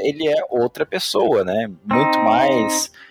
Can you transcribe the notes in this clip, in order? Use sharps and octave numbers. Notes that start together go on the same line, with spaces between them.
C4 D#4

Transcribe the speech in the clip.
ele é outra pessoa, né? Muito mais